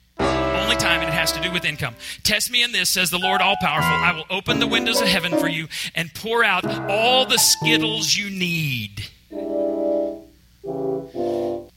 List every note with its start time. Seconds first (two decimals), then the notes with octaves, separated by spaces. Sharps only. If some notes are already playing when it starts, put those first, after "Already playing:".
0.19 C2 D#3 G3 C4 E4 G4 C#5
3.22 F#5 G#5 F#6
3.77 E2 B5 C6 F6
4.48 D2 C#3 E4
4.70 G3 B3 F4
4.94 B4 C#5 B5
5.31 C#4 D#4 F4 D5
6.63 C2 G#3 E4
7.37 A5
7.62 D#3
9.32 G3 G#3 D4 E4 G#4
10.64 C#3 E3 G4
11.14 G2 C3 B3 F4